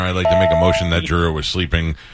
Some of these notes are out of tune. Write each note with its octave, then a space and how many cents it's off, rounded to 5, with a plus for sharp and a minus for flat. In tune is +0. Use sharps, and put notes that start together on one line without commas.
E5 +0 A5 +0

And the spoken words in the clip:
I'd like to make a motion that juror was sleeping.